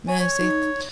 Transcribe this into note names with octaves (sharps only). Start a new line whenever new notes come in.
C#5 G#5
C#5
D#4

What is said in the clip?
Mysigt.